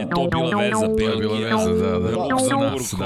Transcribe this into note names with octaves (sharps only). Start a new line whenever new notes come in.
F3
E3
G#3
A3
A3
C4
C#4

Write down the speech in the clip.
je to bila veza? Belgija, to je bila veza, da, da. Luksemburg, da.